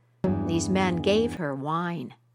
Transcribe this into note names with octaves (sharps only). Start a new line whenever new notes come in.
E2 G2 E3 F#3